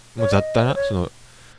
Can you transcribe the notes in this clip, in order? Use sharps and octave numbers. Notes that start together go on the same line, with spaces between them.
C#5
D#5
C5
C#5